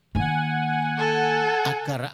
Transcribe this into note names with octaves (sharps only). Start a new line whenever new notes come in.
D#3 A#3 F#5 G#5
A4